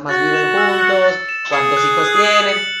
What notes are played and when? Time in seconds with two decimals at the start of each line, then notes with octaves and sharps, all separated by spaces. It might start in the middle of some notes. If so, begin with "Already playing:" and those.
0.09 F#4 A6
0.34 E7
0.57 E6
0.81 C#7
1.04 A6
1.29 E7
1.52 G#4 C#7
1.77 F#6
2.00 F#6
2.24 F#7
2.49 C#7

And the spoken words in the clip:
más viven juntos, cuántos hijos tienen.